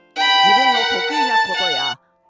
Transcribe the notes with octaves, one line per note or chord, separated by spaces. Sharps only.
G5 B5
A#4 F#5
A5
F#5